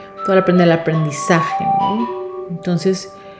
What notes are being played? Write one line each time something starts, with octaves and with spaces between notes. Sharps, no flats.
E6
E5
C#6
G5
B5
F#4